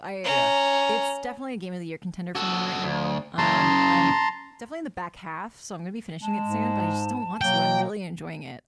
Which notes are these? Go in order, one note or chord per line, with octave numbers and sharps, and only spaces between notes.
C#4 A#5
F#4 A4
D2
F#2 C#3 A5 A#5 C6
G#3 A5
G#2
B2 F#3 A#3 G5